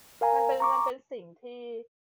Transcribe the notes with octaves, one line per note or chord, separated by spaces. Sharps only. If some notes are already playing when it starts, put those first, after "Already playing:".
A#4 F5 G#5 A#5
A#5 C#6 D6